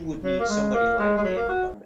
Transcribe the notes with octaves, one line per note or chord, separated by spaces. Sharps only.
F#3
A#3
G#3
A#3
G#3
G#3
F#3
A#3
F#4